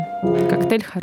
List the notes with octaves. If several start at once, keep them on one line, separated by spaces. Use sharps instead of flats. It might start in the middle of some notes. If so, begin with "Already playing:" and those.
Already playing: F5
F#2 C#3 F3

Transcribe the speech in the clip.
коктейль